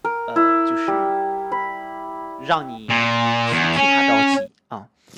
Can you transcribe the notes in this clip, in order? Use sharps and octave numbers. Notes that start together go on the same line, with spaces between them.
A#4
E4
G3
B5
A#2
E2
C#4